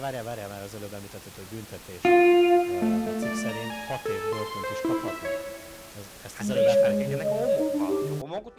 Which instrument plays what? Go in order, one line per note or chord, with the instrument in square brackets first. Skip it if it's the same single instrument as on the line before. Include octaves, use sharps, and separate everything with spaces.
[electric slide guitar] F4
[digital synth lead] A3
A3
D5
A#5
G#5
A4
C6
C5
E4
E5
C#5
[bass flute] G#3
C#5
C#5
G#3
C#3
D#5
C#5
D#4
D4
G4
D3